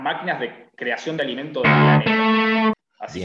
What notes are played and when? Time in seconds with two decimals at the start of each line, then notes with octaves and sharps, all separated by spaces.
1.65 D2
2.07 A3